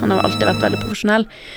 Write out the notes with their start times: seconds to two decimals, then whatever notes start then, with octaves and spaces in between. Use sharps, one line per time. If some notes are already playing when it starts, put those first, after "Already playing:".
Already playing: G#2 D#3 A#3
0.14 E6